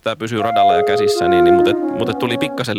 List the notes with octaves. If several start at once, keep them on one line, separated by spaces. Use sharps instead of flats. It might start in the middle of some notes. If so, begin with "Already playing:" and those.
F5
G#4
F4
D#4
D#4
C#4
B3
C#4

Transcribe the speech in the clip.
tämä pysyy radalla ja käsissä, niin, niin mutta, et, mutta et tuli pikkasen